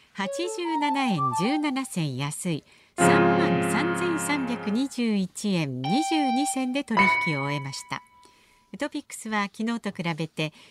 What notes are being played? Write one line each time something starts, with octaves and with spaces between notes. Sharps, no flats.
C#5
A4
A#5
A5
G5
D6
A5
G5
G#2 C#3 F3 C4 F4
G5
B5 C#7